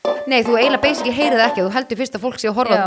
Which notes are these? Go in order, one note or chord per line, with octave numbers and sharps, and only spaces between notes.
D5
A4
G#3
E3
D#4
A#3
D4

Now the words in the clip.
Nei, þú eiginlega basically heyrið ekki, þú heldur fyrst að fólk sé að horfa Já.